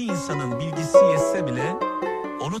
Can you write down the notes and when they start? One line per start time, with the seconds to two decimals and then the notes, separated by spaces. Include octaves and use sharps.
0.09 C#4 C5
0.30 F#4 B4
0.51 C#4
0.73 E4 G#4
0.94 C#4 B4 C#5
1.16 E4 G#4
1.37 D#4
1.59 F#4 A4
1.81 D#4 C5
2.02 F#4 A4 C5
2.24 D4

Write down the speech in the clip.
insanın bilgisi yetse bile onu